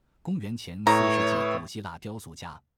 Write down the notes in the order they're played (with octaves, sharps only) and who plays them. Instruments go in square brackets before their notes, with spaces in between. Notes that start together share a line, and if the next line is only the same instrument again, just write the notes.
[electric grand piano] A2 [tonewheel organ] B4 E5 [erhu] C#5 [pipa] A#5